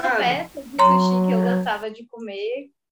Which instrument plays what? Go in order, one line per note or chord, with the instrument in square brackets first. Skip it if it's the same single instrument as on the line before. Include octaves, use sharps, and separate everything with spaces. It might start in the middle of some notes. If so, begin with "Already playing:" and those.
[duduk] F#3 [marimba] C#5 A#5 C6